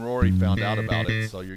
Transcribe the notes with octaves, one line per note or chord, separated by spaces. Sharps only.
F#2
A2
A2
A2